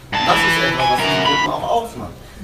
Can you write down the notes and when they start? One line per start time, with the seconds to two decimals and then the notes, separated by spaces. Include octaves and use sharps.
0.13 G2 A5
0.29 E3
0.80 G#5
0.98 F#2 A#4
1.26 B5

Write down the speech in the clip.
Und das ist etwas, was diese Gruppen auch ausmacht.